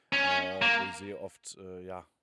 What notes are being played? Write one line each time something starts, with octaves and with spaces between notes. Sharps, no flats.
C#4
A#3